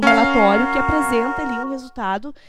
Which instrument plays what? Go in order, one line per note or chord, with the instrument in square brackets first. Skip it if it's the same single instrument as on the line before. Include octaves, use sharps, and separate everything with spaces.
[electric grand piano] C#4 F5 [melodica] F#4 A#4